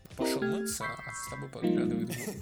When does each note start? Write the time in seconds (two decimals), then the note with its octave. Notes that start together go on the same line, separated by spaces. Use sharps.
0.20 C4 E4 G4 A#4 D#5 A#5
0.42 A3 G4 F6 G#6
0.81 B5 C#6 E6 G6 B6 C7
1.62 F3 G3 G#3 A#3 D#4 F4